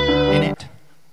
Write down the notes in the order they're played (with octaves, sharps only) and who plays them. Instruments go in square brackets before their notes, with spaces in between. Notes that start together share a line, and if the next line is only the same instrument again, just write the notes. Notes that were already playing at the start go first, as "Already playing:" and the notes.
Already playing: [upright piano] D2 [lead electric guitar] B4
[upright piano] D3
G3